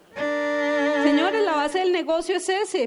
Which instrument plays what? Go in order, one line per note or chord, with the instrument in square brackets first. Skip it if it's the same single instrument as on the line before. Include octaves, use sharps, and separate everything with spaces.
[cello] D4 A#4